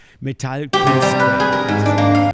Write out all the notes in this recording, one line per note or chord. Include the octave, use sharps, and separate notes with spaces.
G4
C3
G3
B4
G#4
A#4
G#2
D4
A#3
F5